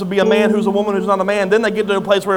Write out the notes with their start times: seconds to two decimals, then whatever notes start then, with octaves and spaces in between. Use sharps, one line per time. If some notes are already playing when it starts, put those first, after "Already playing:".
0.22 A3 A4